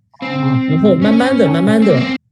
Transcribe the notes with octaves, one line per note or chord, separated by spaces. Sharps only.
C4
C#4
C4
A#3
C4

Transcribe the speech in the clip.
哦。然后慢慢的、慢慢的，